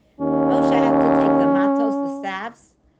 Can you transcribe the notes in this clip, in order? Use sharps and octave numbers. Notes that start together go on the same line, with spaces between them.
D#2 C#4